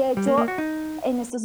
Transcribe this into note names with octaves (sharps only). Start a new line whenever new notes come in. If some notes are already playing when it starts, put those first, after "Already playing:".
G3
A#3
A#3
F#4
D#4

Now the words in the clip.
de hecho en estos